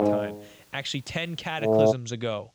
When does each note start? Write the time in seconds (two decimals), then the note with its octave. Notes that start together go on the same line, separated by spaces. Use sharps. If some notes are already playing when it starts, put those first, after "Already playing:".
Already playing: G#2
1.61 A2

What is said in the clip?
time, actually 10 cataclysms ago.